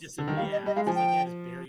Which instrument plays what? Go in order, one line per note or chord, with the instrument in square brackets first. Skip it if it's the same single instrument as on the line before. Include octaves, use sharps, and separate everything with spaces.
[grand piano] D3
D#3
[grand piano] G3 [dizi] F5
[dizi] D#5
[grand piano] G3 [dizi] D#5
[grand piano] G#3 [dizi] F5
[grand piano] F3 [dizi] G#5
[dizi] G5